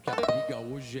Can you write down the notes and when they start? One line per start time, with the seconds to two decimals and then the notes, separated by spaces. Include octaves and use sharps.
0.07 B3
0.13 A4
0.18 A#3
0.23 E5
0.28 D#5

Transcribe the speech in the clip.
que a briga hoje